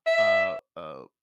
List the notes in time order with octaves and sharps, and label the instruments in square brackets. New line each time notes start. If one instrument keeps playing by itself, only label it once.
[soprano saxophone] E5